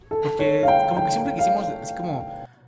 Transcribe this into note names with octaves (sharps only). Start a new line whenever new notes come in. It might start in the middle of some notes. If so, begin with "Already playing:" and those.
A4
C#5
F5
G5
G5
F5